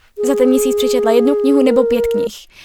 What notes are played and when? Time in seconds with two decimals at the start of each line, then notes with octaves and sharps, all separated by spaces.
0.17 G#4
1.66 A#4